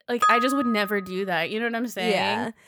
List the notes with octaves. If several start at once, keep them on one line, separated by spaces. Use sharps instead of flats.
D#6 G#6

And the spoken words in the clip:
like I just would never do that. You know what I'm saying? Yeah.